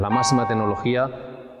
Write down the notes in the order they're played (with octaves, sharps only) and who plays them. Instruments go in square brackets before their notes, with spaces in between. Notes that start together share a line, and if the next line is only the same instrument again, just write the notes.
[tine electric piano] G5 A#5 C#6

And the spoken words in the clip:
la máxima tecnología